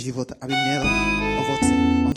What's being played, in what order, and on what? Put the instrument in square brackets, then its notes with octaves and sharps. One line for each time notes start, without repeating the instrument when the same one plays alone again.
[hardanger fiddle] F#5
[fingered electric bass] G#1 G#2 [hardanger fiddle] E4 D#6
[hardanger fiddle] A4
[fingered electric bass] E2 B3 C#4